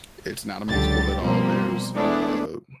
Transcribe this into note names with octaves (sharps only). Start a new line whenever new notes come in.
C#2 D3 F#3 G4 A6
B2 F3 G3 A#3 C4
G#3 A3 B3 D4 E4 G#4